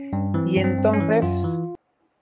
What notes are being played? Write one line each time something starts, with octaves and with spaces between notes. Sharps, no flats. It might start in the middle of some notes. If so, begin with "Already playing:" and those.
Already playing: C#4
G2
E3 C4
G2
C4
G2
C#4
E3
F#2 F4
E3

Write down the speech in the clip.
y entonces